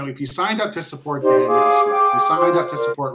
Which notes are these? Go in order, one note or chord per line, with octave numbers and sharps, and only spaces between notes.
D#4 G4 C5 D5
G#4 F5 D6
G5 D6
F4 C5
A#4 D5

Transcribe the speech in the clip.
know, if you signed up to support Danielle Smith, you signed up to support